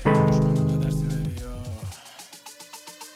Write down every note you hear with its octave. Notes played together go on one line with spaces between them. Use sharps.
C3 D#3 G#3 A4 B4 B5